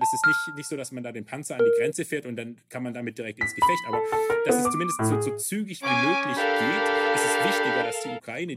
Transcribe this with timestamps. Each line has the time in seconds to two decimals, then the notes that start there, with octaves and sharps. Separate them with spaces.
0.01 A5
0.24 F6
1.59 A#4
3.41 B6
3.62 B5
3.93 A4
4.12 A4
4.30 A#4
4.49 B3
4.65 D6
4.99 A2
5.12 G#4
5.83 C#4 C#5 G#5 D6
6.36 D4 G4 A4 A#4 F5 B5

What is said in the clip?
das ist nicht, nicht so, dass man da den Panzer an die Grenze fährt und dann kann man damit direkt ins Gefecht, aber dass es zumindest so, so zügig wie möglich geht, ist es wichtiger, dass die Ukraine